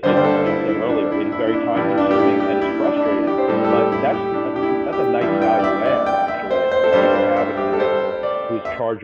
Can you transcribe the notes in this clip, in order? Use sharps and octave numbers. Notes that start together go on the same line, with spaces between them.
G2 D3 G3 C5
C5
A4
E4
E4
D4
E4
E4
E4
D4
G2 E3 G3 E4
D4
G4
E4
G4
E4
D4
D4
E4
G4
C5
A2 G3 A4
A4
G4
E4
G4
D4
G4
E4
G4
G2 E3 G3 E5
G5
D5
E5
D5
G5
E5
C5
C5
A4
G2 G3 C5
C5
E5
G4
A4
C5
D5
E5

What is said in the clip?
as I said earlier, it is very time consuming and it's frustrating. But that's a, that's a nice value add actually if, if you could have an individual who's charged